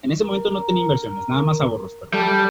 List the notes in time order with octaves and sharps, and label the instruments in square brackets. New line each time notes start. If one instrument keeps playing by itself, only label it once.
[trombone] A#4
[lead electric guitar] G3 [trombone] A4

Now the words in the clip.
En ese momento no tenía inversiones, nada más ahorros, perdón.